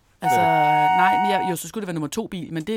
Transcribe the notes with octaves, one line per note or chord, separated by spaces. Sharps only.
F#5 A#5